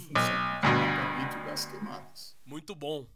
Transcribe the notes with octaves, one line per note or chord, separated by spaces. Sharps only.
B1
D2 G2 B2